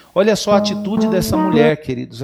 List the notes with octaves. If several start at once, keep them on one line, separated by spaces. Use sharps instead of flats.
G#3
A3
D#4
A#3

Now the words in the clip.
Olha só a atitude dessa mulher, queridos.